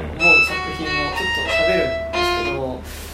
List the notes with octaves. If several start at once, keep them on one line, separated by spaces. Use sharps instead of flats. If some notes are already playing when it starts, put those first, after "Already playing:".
E6
F#4
F#4
A#5
E5
F4